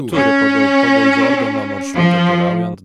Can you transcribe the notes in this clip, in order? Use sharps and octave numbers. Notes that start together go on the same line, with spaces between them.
C#4
F3